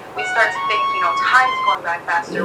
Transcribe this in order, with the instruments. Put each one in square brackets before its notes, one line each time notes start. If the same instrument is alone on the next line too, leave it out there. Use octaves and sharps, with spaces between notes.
[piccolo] F#5
A#5
C#6
C6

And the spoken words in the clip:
we start to think, you know, time's going by faster.